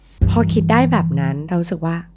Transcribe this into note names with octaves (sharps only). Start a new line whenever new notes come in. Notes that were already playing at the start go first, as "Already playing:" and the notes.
G2 E3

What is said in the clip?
พอคิดได้แบบนั้นเราสึกว่า